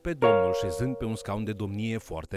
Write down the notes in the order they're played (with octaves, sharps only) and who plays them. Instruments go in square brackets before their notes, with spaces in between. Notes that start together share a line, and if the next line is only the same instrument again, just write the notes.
[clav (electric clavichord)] A#4 C#5 F5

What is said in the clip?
pe Domnul șezând pe un scaun de domnie foarte